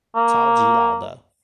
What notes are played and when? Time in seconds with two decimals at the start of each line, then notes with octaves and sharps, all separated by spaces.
0.15 A#3